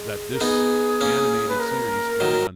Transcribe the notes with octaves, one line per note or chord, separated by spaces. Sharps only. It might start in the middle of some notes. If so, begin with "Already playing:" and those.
Already playing: G#3
A#4
B3 D#4 G#4
A#3 C#4
B4
A#4
D#3 F#3